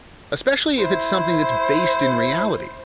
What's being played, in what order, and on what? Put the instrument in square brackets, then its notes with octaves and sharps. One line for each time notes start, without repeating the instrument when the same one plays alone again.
[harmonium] E4 [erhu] C5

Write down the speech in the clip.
Especially if it's something that's based in reality.